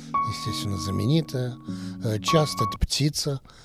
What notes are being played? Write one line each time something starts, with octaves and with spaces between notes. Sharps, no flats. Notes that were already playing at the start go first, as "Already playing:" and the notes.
Already playing: D#3 A#3 C#4
C#6
C#3 A#3 D#4
G#2 F#3 C#4
C#6
C#6